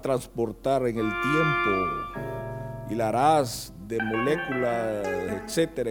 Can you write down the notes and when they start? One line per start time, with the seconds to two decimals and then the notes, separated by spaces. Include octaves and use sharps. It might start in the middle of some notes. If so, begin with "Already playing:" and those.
0.98 F4 D6
2.14 A#2 C#3 G3 E5 A#5 G#6
4.00 G5
4.14 C#5
4.27 F3
4.38 G5
4.52 E5
4.68 F#3
5.04 G#4
5.28 A3